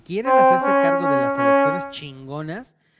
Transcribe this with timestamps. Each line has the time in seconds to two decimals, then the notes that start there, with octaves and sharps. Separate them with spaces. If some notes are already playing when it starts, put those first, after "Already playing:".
0.26 C4
0.63 C#4
1.01 C#4
1.37 C#4